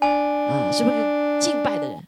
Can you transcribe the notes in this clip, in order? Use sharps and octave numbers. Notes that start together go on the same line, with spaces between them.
D4 G#5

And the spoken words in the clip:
啊，是不是个敬拜的人？